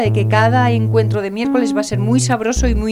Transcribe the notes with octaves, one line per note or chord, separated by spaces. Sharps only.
A2
C#4
B2
B1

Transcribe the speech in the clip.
de que cada encuentro de miércoles va a ser muy sabroso y muy